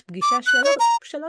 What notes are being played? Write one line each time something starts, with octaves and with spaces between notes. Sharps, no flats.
D6
F#6
C#5
A#5